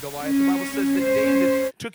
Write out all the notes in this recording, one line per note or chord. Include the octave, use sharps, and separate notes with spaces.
C#4
C#4 C5